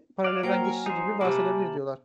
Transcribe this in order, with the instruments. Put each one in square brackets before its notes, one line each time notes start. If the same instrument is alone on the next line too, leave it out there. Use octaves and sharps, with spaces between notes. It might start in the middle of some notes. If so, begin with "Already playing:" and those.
[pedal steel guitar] D5 F5
[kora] F#3 [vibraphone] A#3 C5 G5 [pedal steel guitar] A#4
[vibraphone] G#5
[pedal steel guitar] D#4 C5
[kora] C3 A#3 [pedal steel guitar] A5 B5 D6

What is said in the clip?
paralel evren geçişi gibi varsayılabilir diyorlar.